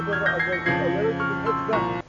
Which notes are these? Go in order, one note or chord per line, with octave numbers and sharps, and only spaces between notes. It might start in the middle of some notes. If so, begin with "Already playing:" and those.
Already playing: E2 E3 C#6 E6 G6
F6 G#6
G6 A#6
G#6 C7
A#6 C#7
F2 C#3 F3 G#6 C7
C#6 F6
C6 E6
C2 A#2 F3 A#5 C#6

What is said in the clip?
بن الوليد بن عتبة